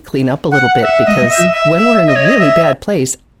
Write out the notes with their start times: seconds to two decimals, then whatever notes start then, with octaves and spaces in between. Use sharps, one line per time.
0.52 F#5
0.82 E5
1.06 D#5
1.29 E5
1.53 E5
1.76 E5
2.07 D#5
2.16 C#5
2.25 D#5
2.39 E5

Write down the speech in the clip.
clean up a little bit? Because mm-hmm. when we're in a really bad place,